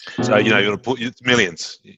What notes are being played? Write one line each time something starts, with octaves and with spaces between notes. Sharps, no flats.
B2 A3 C4 F#4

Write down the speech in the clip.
So you know you're going to put millions.